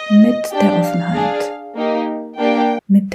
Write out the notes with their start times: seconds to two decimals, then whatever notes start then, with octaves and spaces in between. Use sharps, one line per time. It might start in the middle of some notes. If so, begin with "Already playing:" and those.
Already playing: D#5
0.50 D4 G4 G5
0.83 F5
1.14 D4 G#4
1.75 A#3 D#4 G4
2.38 A#3 D4 G4 G5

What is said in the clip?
mit der Offenheit, mit